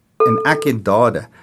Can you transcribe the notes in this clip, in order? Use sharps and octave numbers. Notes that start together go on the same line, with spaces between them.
A4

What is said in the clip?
en ek het dade,